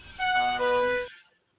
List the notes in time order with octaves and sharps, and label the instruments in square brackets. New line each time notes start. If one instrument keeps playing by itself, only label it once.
[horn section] F#5
B4